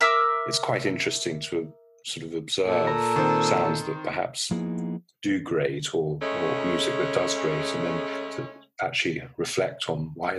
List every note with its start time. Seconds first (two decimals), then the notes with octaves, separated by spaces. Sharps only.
0.01 A#4 E5 D6 E6
2.66 A#2 A4
2.87 A#5
3.16 D#3 C4
4.51 F3 A#3 B3 D#4 E4 G#4
6.22 C#3 G#3 A3 C#4